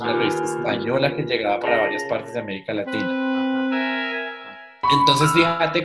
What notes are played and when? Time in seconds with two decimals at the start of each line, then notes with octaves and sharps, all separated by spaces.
0.04 D#2 F4 A#4 B4 G#5
1.64 C#3 A5 A#6
2.86 C4 B4
3.71 A#4 E5 G#5
4.83 B5 C#6
5.21 E6 F6